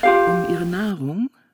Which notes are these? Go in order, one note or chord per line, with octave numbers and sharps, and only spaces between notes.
F4 G4 F5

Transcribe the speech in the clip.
um ihre Nahrung,